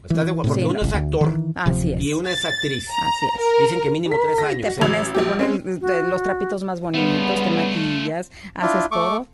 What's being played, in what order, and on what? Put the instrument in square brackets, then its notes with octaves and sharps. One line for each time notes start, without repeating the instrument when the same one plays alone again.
[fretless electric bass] E3
A2 C3
G1 C2
D2
D#3 E3
D1 C3 F3
[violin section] A6
A#5
A#4
[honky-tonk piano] B6
A#6
F#4
A1 F#3 E6 G#6 F7
A#1 F#3 G4
G#3 C4 C#4
[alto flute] F#4
[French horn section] G2 C#3 B3 [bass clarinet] G3 [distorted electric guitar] A3 F4
[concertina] D4 E4 F4
A3 C#6 D6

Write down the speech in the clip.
¿Estás de? Porque Sí, uno no. es actor Así es. y una es actriz. Así es. Dicen que mínimo tres años. Te ¿eh? pones, te pones eh, los trapitos más bonitos, te maquillas, haces todo.